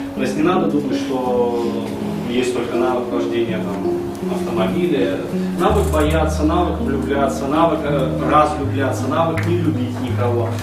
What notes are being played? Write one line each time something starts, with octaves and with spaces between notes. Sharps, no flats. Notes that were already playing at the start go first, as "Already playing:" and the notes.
Already playing: C#4
G#3
G#3
C#4
G#3
G#3
G#3
F#4
F4
C#4
F#3
F4
F#3
F#3
C#4
F#3
D#2
D#2
D#4
A#3
A#3
D#4
D#3
D#4
G#2
B3
G#2
B3
G#2